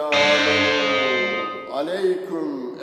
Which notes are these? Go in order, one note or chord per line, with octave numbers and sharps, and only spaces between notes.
C5 D#5